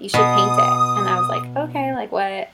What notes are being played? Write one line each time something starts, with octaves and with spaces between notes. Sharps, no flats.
B2 D#6